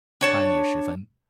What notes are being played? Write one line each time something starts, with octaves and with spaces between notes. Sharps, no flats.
D4 C#5 A5